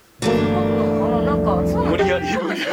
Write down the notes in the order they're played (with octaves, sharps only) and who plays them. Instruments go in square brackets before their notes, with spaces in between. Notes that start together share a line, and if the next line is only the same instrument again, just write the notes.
[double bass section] G1 [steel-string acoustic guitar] E3 A3 D4 [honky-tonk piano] F#3 A#3
[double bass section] C2 F2
[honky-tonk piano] G4